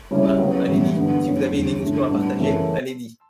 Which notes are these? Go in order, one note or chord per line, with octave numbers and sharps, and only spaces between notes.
C#3 G3 C#4 E4
C#3 F#3 B3
A2 E3 G3 B3
G2 D3 G3 B3
G2 F#3 A3 C#4 E4
E2 D3 G3
G2 D3 A3 C#4 E4
A2 G3 B3 D4
F#2 C#3 E3 A3 C#4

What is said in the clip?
bah, allez-y. Si vous avez une émotion à partager, allez-y.